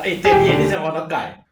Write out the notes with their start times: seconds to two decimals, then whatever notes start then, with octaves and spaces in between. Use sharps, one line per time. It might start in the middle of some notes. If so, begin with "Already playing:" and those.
0.25 G#4
0.31 E1 G4
0.49 D#2 D3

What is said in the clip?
诶，第二个你怎么能改？